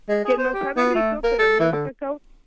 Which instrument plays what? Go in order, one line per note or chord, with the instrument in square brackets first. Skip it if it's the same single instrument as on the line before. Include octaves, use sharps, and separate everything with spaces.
[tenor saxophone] G#3
G#4
C5
G4
B3
A3
A#4
A4
E3
D3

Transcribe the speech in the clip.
que nos sabe rico, pero no es cacao